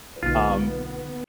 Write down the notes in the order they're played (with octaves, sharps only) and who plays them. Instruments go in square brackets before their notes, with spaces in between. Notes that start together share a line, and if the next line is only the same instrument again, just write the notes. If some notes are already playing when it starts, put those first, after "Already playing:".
[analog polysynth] B1 [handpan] D3 A#3 D#4 [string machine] B3 [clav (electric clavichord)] F4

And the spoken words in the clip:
um